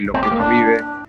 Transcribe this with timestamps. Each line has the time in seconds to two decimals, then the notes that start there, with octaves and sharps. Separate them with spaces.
0.14 C4
0.23 G4
0.31 A#3
0.40 D4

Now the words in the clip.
lo que uno vive